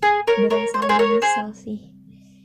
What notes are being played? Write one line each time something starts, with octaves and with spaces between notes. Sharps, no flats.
G#4
A#4 C#5
A#4 C#5
C5
C#5
G#4 C5
A#4 C#5
G#4 C5